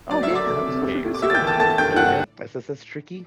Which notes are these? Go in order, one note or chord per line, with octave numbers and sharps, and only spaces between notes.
F#3 D5 D6
E5 E6
D2
D5 D6
A3
C3
G3
A2
D6
A2 E5 E6
A6
G5 G6
E3
A5 A6
A3 A5 A6
G2 G5 G6
G2 F#5 F#6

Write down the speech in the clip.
Oh yeah, that was those were good games. too. Those were dope. Dude, that, SSX Tricky.